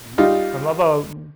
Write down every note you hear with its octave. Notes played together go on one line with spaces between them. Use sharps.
G3 D#4 F4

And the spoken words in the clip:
Mhm. Ähm, aber